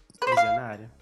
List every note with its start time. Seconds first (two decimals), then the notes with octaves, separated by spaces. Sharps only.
0.22 B4
0.27 C5
0.32 B5
0.37 F5